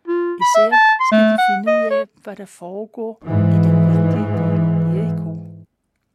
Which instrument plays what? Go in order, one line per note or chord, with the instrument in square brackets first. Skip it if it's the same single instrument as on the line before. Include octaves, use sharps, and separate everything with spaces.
[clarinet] F4
B5
E5
A5
C6
A3
F#5
D#5
C#5
[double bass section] G#2 E3